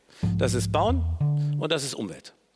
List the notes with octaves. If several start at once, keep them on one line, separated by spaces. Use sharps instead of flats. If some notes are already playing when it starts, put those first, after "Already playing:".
B1 G#2 F3
E2
D3